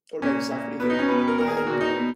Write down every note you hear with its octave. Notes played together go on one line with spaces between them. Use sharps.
A#2 C#4
A#2
B2 B3
D#4
C#4
B2 B4
B4
A#4
A#2 A#4
G#4
A#4
A#2 F#4
D#4
B2